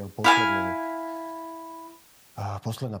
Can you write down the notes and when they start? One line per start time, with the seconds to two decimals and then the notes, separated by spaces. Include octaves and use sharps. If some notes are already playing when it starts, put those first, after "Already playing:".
0.24 E4 F5 G#5